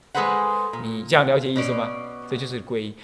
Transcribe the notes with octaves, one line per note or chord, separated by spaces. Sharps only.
G#3 G#4 A4 B4 C5 F#5
A#2
B2 C#4 D5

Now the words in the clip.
啊？你这样了解意思吗？这就是皈依。